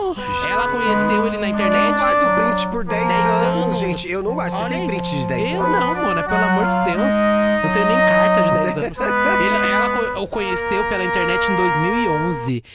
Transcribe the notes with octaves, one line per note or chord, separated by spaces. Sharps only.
B3 B4
G#3
D4 D5
F#3
F3 A#3 A#4
F3
B3 B4
D4 D5
F#3 F#4 F#5
F4 F5
G#3 D#4 D#5
F#3
G#3 B3 B4
A#3 A#4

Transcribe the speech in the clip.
Ela Gente. conheceu ele na internet. Quem guarda o print por 10, 10 anos, anos. gente? Eu não guardo. Você Olha tem print de 10 eu anos? não, mona, pelo amor de Deus. Eu não tenho nem carta de 10 anos. Ele, ela o conheceu pela internet em 2011.